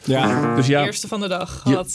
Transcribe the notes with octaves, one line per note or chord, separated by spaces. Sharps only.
D3
G#2
B2
D3
A#2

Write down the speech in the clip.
Ja. Dus ja. De eerste van de dag gehad.